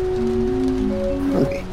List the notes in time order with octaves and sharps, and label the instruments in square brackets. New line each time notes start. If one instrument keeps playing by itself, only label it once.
[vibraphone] A#3
C4
C4
G#3
C#5
C#4
C#5